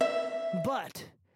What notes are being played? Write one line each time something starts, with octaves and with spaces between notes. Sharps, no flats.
E5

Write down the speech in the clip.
But